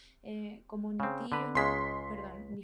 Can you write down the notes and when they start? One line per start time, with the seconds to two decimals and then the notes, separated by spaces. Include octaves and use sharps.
1.00 C#3 C4
1.32 D3 B4
1.55 C#2 C#3 G#3 C6 B6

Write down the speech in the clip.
eh, como ni tibios ni, perdón, ni